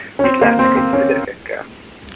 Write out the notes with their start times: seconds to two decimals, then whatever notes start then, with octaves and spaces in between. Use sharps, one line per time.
0.19 C#4
0.24 C4
0.41 A#3
0.59 C4
0.76 C4
0.93 C#4